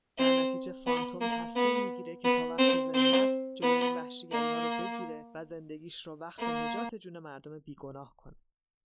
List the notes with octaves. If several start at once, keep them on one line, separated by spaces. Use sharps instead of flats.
C4
B3
A#3
B3
B3
C4
C4
B3
A#3
A#3